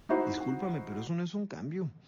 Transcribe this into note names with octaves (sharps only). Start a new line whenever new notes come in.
D#4 E4 F#4 C5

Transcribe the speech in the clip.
Discúlpame, pero eso no es un cambio.